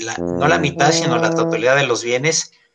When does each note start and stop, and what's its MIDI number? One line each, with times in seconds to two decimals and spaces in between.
0.18 0.68 41
0.77 1.58 52